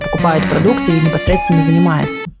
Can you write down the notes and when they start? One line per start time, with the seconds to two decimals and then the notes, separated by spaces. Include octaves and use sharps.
0.02 D5
0.19 F3
0.38 F#2
0.68 C#4
0.90 F4
1.06 D5
1.33 G#5
1.52 C#4
2.03 A4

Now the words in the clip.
покупает продукты и непосредственно занимается?